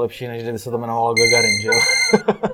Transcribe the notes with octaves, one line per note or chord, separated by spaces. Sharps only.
C7
C7